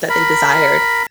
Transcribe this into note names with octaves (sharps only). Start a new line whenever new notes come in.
A#4 B5